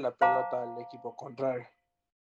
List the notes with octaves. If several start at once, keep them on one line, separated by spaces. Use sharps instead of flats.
C5 F5 A5 A#5 D6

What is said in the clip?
la pelota al equipo contrario.